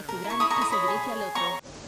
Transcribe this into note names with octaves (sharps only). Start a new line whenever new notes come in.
A#4
E4
C#6
E4 B5 D#6
A#5 C#6
D#5
B5 D#6
C#5 B5 D#6
G#4
C#5
G#4
C#5 A#5 C#6